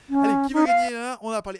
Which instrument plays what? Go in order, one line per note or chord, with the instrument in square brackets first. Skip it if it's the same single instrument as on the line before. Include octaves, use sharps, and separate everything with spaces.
[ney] C#4
D#4
F5